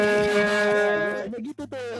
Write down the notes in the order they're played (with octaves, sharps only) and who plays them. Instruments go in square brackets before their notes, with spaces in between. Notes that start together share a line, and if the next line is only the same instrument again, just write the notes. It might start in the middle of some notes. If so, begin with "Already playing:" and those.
Already playing: [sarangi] G#3
G#3